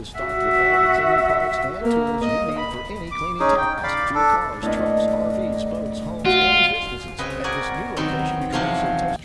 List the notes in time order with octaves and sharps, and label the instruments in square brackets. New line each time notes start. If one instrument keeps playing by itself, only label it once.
[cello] F#4 E5
[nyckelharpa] A#3
D#5
B5
[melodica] D6
C#4 D#4 G#4
G5
D5 F5 B5 D6
D4 A4
[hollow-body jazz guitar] A2 A#3 B3 [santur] D4 D#5
[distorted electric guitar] F4 [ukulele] F#4
[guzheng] C#3 C4 B4 D#5
F#4 A#4 D5 G#5
D#3 F#3 B3 C4
E2 C3 F3 F#3 F4 F5